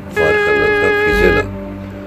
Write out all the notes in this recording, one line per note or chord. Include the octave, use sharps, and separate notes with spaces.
G#4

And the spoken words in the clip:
पार करना था, फिजेला,